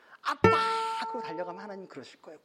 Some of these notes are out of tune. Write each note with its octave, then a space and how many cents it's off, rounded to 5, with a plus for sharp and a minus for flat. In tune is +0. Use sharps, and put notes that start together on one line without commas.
A4 +35